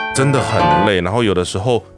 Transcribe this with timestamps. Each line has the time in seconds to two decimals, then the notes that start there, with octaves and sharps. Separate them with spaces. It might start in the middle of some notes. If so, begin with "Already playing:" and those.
Already playing: A3 G5
0.15 A2
0.37 A2 F5
0.49 E5
0.59 F3 D5
0.71 B4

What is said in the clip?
真的很累，然后有的时候